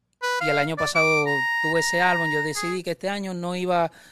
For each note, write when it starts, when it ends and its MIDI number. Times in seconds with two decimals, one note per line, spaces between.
0.23 0.36 71
0.41 0.64 77
0.78 0.89 74
0.95 1.21 86
1.26 1.72 82
1.75 2.49 82
2.56 2.73 68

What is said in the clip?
y el año pasado tuve ese álbum, yo decidí que este año no iba